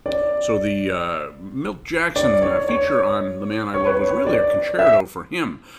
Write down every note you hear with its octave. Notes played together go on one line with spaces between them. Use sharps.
D5
D5
C#5
C#5
C#5
B4
C#5
C#5
D5
E5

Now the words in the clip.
So the uh, Milt Jackson uh, feature on The Man I Love was really a concerto for him.